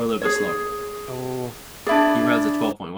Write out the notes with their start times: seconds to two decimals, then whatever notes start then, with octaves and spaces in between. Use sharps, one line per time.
0.21 G#4 C#5
1.87 D4 E4 G#4 D5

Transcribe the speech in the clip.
a little bit slower. Oh. He runs a 12.1